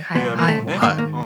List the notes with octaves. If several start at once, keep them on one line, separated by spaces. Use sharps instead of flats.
C2 A#2 F3 B3
A#3
A3
G#2 D#3 A#3
A#3